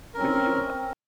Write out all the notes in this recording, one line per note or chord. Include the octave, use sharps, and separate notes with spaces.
C4 C#4 A#4